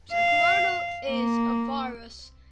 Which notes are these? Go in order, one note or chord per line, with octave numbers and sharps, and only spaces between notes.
F5
A#3